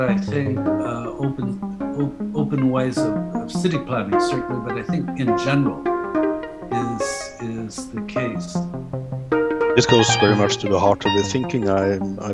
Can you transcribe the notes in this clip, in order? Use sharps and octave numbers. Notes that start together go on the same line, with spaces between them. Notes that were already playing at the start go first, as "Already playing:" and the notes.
Already playing: C#4
G3
G#2
G#2
C#4
G2 D#4
F4
F4
C#4
G3
G3
G#3 C#4
D#4
G#3
G#3
C5
G#3
C#3 D#4
F3
A#3
F3
C#4
A#3
D#4 F4
D#4
G#3
G4
F3
C4
C#4 F4
C#5
C#4
F4 G4
G3
D#4
G4
A#4
F3
G4
C4
G#4 C#5
D#5
C#4
F3
C4
G#3
C4 D#5
F3
F3
C3
C3
C3
D#4 A#4
D#4
A#4
D#4
A#2 A#5
G#5
A#2 G5
G#5
A#2
G4
C5
C#4
G2 A#5
G2
F3
G4
D#4
G3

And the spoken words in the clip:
I think uh, open, open ways of, of city planning, certainly, but I think in general is, is the case. This goes very much to the heart of the thinking. I, I